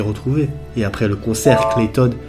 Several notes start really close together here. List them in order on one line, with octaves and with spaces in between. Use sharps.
E5 A5 C#5 D6 C6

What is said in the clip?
retrouvé, et après le concert, Clayton